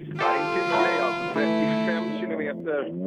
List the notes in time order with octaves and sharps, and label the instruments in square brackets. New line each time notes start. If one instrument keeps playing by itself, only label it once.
[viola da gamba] F4 [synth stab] G4 A4 C5
[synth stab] F#3 A3 B4
[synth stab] E3 [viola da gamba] A3 E4